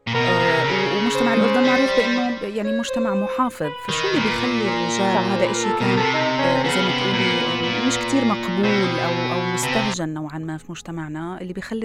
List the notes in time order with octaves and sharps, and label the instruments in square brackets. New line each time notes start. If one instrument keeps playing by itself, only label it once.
[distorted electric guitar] A#2
[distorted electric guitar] B2 [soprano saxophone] A#4
[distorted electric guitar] C3
C#3
[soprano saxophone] C5
[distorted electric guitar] G3
[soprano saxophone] C#5
C5
B4
[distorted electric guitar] D#3
A#2
[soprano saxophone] A#4
C5
B4
A#4
A4
[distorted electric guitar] B2 [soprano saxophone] A#4
[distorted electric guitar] C3 [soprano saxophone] A4
[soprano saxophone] D#4
C#4
C4
[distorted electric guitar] C#3 [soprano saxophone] B3
[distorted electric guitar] C3
A#2
A#2
[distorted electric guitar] B2 [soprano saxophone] C4
[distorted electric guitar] C3 [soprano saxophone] B3
[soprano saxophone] C4